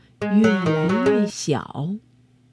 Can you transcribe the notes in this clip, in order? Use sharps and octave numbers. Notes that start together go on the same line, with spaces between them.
G#3
F#3
D#3
F#3
G#3